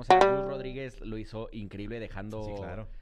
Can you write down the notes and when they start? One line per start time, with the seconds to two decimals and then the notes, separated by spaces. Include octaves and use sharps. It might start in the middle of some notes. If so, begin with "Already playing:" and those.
0.10 F#3
0.21 G3